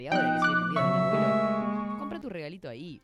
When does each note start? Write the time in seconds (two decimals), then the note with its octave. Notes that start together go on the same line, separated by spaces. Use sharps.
0.12 F3 B3 D#4 G5 F#6
0.42 D6 F#6
0.76 C#3 F#3 E5 C#6
1.12 G#3 A3 G4 A#4
1.62 A#3